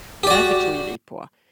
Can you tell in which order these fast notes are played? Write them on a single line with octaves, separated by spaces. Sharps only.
G4 D5 F#4